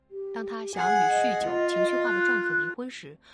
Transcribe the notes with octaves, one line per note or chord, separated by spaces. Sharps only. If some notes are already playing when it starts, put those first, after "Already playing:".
G4
G#4 F#5 G#5
D#5
F4
F#6